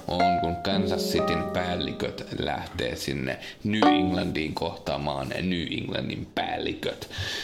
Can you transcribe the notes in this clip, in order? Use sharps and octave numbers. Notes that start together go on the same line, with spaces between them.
F5
F#3 G#3
G4 D#5
D4 F#4